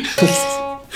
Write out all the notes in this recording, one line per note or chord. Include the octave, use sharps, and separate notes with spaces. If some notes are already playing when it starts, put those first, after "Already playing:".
C#4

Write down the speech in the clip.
das,